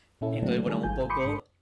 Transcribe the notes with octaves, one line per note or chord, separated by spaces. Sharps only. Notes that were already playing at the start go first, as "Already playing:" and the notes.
A#2 C#4 E4 A4
D3 F#3 A3 A#3 C4 D4
D#3 G3 A3 G#4 A4
G#1 F4 G#5 G6
B5 C6 D6 D#6 G6 C#7
G#2 D4 A4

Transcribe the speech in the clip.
Entonces, bueno, un poco